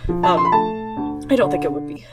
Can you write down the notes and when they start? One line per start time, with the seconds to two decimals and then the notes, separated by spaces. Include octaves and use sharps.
0.09 F3
0.23 A5
0.37 C6
0.45 B5
0.52 A3 A5
0.97 D2
1.42 D3